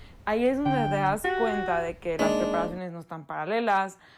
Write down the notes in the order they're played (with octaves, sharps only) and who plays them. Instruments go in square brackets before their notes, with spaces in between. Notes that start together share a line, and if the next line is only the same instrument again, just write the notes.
[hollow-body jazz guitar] D3 [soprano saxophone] G5
[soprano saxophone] F#4 [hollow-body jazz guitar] G4
[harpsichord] G#3 [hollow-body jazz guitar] A#3 D#4 E5 [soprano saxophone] D4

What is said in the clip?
Ahí es donde te das cuenta de que las preparaciones no están paralelas,